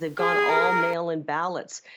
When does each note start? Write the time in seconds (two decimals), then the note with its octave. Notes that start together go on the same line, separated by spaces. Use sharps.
0.19 G#4
0.49 A#4